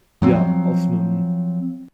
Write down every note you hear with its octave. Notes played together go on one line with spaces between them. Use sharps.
F3 F#3 C4